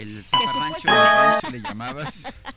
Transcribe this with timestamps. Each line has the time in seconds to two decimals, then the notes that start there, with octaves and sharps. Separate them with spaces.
0.34 B5
0.88 A3 D#5 G#5